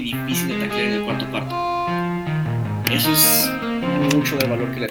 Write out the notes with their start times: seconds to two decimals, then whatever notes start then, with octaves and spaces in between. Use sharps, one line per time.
0.13 C3
0.31 F3
0.51 G#3
0.71 G#3 G#4
1.10 C3
1.48 F4
1.87 F3
2.27 D#3
2.46 A#2
2.65 G#2
2.85 A#2
3.04 D#3 D#4
3.24 A#3
3.43 C4
3.62 A#3
3.82 F3 C4
4.01 D#3
4.21 C3
4.40 A#2
4.60 C3